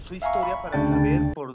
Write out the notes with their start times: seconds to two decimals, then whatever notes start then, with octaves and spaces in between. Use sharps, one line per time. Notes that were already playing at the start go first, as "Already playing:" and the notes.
0.22 E5 F5 G#5 A#5 C#6
0.43 B5 C#6
0.73 D2 C#3 D4 G5 A6